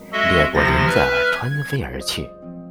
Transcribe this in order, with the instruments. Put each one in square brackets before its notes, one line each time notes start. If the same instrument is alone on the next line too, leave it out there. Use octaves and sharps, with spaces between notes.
[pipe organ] G#3 F#4 A4 D#5 E5
D2 C3 F3 A6 A#6
B4 E5 F6
G#6